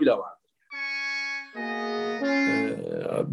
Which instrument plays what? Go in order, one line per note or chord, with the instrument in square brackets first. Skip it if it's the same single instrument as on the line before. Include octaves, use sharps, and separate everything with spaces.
[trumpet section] C#4 G#5 C#6
[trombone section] A#3 F#4 G#4 [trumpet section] B3 D#5
[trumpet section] C4 F4 [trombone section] C#4